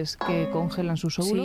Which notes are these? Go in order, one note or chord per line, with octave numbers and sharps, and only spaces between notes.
G#3 C4 C#5